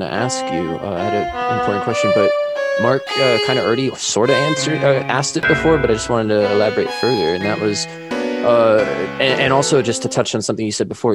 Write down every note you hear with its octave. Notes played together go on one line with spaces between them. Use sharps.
C4
F4
B3
D5
C#5
G#4
C5
C#3
F#1 B1 F#4 G#4 A#4 B4 E5 G6
B3
G#5
E3 A#6 C7 D#7
A#3 B3 D4 F#4 B4 C#5
C#2 C#4 B4 E5 D7
E3 A#3 F#4 A4 B4
C4